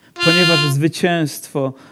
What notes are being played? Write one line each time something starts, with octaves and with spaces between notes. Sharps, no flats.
F4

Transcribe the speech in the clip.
ponieważ zwycięstwo